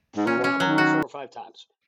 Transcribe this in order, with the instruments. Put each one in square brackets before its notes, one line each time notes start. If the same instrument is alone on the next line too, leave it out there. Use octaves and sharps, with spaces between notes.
[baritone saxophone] G#2
[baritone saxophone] A#2 [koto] C#4
[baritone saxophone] B2
[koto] C#4
[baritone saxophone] D#3 [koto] F#3
[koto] F#4